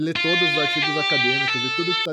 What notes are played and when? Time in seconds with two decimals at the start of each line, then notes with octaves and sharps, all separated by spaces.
0.16 F4
0.82 G4
1.48 A4